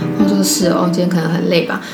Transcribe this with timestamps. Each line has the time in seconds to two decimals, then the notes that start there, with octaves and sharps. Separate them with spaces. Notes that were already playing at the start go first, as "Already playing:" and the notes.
Already playing: G3 B3 D#4 G#4
0.20 D4
0.62 E4